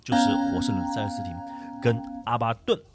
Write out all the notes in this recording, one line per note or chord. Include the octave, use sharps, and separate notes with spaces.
B3 C#4 F5 G5 A#5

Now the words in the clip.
就是活圣人塞勒斯廷跟阿巴顿